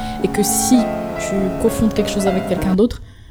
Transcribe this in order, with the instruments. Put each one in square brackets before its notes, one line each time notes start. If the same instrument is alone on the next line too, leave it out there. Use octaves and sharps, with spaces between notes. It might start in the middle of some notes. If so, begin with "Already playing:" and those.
Already playing: [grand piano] D2 F#5
C#3
G5
A3 F#5
G5
D#5
F3 E5
D2
E5
D#5
C#3
G#1 C#5
G2 D#5
E5
G#1 F5
D#3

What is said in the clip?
Et que si tu cofondes quelque chose avec quelqu'un d'autre,